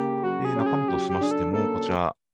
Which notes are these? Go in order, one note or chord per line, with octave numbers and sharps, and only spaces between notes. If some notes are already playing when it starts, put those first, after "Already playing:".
Already playing: C#3 A#3 G4
F#3 F#4
G#4
C#4 G4
G#4
F#3 G4
G4
D4 G#4
A4
A#3 A4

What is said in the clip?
で、中身としましても、こちら、